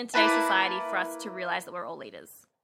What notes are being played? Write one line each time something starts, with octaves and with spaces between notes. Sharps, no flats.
A#3 E4 B4 A5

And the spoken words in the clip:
in today's society for us to realize that we're all leaders?